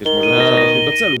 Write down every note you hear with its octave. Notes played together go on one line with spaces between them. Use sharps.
D#3 G7
D#7
A#6
A#6
G7
D#7